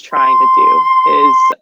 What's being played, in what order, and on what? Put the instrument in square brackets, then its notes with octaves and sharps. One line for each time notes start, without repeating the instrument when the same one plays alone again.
[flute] C6